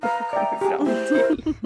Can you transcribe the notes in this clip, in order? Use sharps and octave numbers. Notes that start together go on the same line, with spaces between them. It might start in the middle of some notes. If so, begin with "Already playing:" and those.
B4 F5 A#5
D5 E5 G5
G4 G#4
E4 C5
E4 A#4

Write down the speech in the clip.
har kommit fram till.